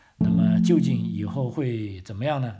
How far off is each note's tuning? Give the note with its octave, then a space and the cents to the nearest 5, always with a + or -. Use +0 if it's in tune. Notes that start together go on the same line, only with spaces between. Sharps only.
F3 +0 A3 +0 C#4 +0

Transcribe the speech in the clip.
那么究竟以后会怎么样呢？